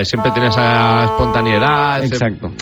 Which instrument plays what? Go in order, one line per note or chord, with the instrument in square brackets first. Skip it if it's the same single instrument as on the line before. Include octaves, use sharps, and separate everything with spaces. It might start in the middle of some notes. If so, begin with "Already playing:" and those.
[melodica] A3 A4